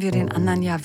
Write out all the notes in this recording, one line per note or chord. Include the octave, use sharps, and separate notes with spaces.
B2
G#2
G#2
F#2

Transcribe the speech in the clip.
wir den anderen ja